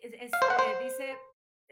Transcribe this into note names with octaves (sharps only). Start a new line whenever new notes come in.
F5
C5
F#5
C5